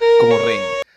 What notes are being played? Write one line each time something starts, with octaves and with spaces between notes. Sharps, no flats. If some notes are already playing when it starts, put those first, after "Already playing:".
Already playing: A#4
C#5